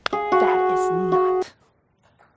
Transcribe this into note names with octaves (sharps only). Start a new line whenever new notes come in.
G#4
F#4
F#4